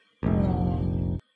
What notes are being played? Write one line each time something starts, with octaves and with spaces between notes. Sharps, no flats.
F1 A#1